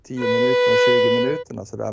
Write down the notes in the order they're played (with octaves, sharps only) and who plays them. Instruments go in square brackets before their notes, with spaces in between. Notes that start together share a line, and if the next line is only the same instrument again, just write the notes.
[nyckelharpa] B4